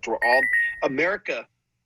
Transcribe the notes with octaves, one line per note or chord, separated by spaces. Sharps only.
A#6
A#6
B6
A#6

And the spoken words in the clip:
for all America